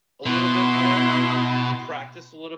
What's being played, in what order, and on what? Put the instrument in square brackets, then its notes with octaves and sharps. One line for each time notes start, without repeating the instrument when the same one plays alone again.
[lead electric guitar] B2 [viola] E4 C6